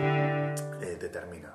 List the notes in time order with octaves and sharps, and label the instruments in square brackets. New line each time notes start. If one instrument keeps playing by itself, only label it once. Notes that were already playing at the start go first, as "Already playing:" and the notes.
Already playing: [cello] D3 [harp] E4 G4
[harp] D4